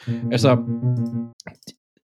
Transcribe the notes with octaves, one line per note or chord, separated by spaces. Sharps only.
A#2
A#2
A2
A#2
A#2
B2
A#2
A#2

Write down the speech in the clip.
Altså,